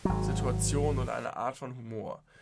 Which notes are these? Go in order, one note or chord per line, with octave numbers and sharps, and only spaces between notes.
G#1 F#3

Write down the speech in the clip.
Situation oder eine Art von Humor,